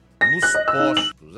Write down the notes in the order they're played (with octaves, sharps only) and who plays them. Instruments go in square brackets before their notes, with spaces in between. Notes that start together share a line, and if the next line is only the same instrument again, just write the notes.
[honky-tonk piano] A#6
F#6
D#5
E6
D#4
F#7